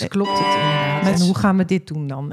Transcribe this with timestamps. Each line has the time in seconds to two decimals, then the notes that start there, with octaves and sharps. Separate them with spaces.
0.24 D3 G3 B5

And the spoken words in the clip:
Eh, Klopt dit inderdaad? met- en hoe gaan we dit doen dan?